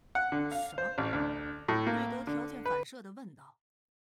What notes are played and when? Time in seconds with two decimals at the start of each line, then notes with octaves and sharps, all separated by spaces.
0.15 F#5
0.32 D3
0.52 F5
0.78 C5
0.98 A1
1.13 D2
1.68 A2
1.87 A#3
2.27 D3
2.65 B4